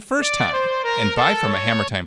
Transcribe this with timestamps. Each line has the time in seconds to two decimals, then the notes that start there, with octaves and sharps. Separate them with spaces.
0.22 D5
0.53 C5
0.84 A#4
1.16 A4
1.47 C#5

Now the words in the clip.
first time and buy from a Hammer Time